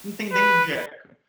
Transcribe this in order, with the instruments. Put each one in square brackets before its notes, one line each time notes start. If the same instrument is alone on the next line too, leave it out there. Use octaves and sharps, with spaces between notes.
[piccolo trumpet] B4